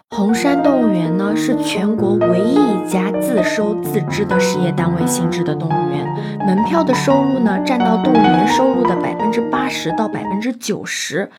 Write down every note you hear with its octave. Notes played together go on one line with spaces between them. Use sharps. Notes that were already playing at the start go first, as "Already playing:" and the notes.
A#3 A#5
F#5
F3
F5
D#4
D#5
D#4
A#3
D#3
D4
G#3
A#2
A#3 D#5
F3
G#4
D#4
F#3 A#4
D#3 D5
D4 D#5
F3
D3
F2
F#3 B4
D3
F2
B3
F3
D3
F3 G#5
D3
A#5
G#3
D4 G#5
A#5
F#3
A#5
D3
B5
B3 A#5
F#3
G#5
D4
F#3 F#5
D#3
G#5
B3 F#5
G#5
A#3 A#5
F3
B5
D4
A#3 A#5
D#3
G#5
D#4
D#4 G#5
G#3
A#5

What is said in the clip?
红山动物园呢，是全国唯一一家自收自支的事业单位性质的动物园，门票的收入呢，占到动物园收入的百分之八十到百分之九十。